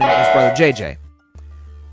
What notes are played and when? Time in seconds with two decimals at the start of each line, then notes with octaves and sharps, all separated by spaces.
0.01 G#5
0.04 C#5
0.07 E5
0.09 F#5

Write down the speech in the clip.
and his brother JJ.